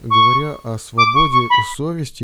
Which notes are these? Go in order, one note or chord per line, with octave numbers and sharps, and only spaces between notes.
C#6
D6
C#6
C#6
B5